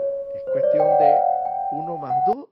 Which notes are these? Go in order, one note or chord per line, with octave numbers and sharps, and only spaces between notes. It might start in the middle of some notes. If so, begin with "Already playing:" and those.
Already playing: C#5
C5
C#5
D5
D#5
G5
F#5
F5
F#5
G5
F#5